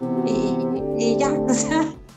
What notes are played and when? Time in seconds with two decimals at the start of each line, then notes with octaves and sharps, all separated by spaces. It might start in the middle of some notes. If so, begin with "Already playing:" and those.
Already playing: C3 E3 B3
0.13 F#4
0.70 D2 D3 A3 C4 G4